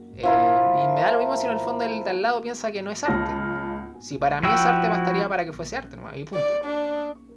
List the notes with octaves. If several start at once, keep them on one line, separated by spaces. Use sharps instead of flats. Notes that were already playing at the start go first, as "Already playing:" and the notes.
F3 E4 A#4
C#2 F4 A5 A#6
F3 E4 F#4 G5 E6
D5
D4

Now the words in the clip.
eh, y me da lo mismo si en el fondo el de al lado piensa que no es arte. Si para mí es arte, bastaría para que fuese arte, ¿no? y punto.